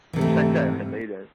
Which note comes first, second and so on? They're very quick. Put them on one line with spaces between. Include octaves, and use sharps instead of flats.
E3 C3 G#2 A3